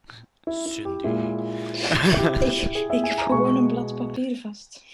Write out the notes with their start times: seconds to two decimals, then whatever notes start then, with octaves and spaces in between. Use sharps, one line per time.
0.47 E4
0.66 E4
0.85 G4
1.04 A#2 G#3 E4
2.12 E4
2.18 G4
2.75 G#4
2.90 E5
3.04 G#5
3.18 A#5
3.32 B2 G#3 C#6